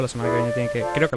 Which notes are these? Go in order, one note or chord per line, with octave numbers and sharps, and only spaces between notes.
E4 G#4 B4 D5
F4 A4 C5 D5
D5